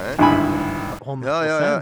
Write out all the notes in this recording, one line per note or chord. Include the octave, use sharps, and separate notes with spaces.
G#1 D2 G2 E4 G#5 B5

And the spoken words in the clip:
Hè. ja, 100%. Ja, ja, ja.